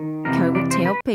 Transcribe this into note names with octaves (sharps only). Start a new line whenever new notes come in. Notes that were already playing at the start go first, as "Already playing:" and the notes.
Already playing: D#3
F2 C3 E3 A#4
D5
C5
B4